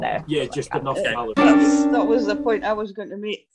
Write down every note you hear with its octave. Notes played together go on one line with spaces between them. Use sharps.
C#4 D4 A#4 G5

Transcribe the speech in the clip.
there. Yeah, just enough Okay. calories. Yeah. That's that was the point I was going to make.